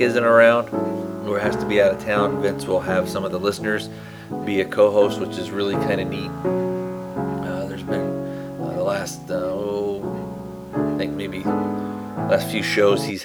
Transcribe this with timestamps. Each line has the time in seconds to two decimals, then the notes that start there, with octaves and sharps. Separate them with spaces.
0.01 A2 G#3 C#4
0.72 G#2 F#3 C#4 E4 A4
1.44 C#2 B2 A3
2.15 C#2 C#3 G#3 D4 A4
2.87 F#2 E3 A3
3.58 A2 E3 A3
4.30 D3 G#3 B3 F#4
5.01 A2 G#3 B3 E4 B4
5.73 E2 C#3 E3 A3
6.44 B2 F#3 C#4
7.16 C#2 C#3 F#3
7.87 C#3 F#3 C#4 E4 G#4
8.59 C#3 E3 B3 F#4
9.30 D2 D3 F#3
10.02 C#2 B2 F#3 A3 C#4
10.73 D2 D3 A3 D4 G#4
11.45 G#2 G#3 B3 D4 A4
12.16 A2 E3 B3
12.89 C#3 E3 A3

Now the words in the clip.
isn't around or has to be out of town, Vince will have some of the listeners be a co-host, which is really kind of neat. Uh, there's been uh, the last oh, I think maybe last few shows he's